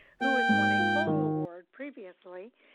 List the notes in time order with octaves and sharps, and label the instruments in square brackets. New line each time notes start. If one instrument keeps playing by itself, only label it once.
[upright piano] A#3 [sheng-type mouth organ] G5
[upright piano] G#2
F4
D#3